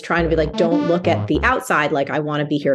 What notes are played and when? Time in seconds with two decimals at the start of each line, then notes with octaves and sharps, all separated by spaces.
0.18 B1
0.53 A3
0.71 D4
1.04 G#2
1.34 C#2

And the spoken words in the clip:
trying to be like, don't look at the outside like I want to be here